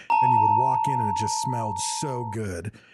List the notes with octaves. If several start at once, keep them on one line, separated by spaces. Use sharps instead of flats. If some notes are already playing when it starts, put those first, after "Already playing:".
A5 A#5